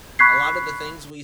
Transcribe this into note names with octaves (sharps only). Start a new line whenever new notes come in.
B5 C#6 F#6 G#6 B6 C7